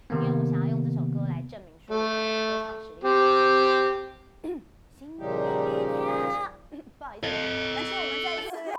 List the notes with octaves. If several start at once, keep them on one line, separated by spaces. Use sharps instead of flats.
C3 D#3 A#3 B3
A3
C4 G4
A#2 C#3 F3 G3 D#4 G4
A4 D#5